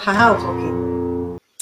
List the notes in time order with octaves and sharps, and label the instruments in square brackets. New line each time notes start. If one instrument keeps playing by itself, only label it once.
[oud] F2 A#2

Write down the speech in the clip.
gehaald door kinderen.